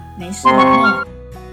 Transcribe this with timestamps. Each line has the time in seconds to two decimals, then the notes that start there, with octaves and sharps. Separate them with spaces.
0.45 C3 C6
0.57 C#6
0.70 C#6
0.83 F6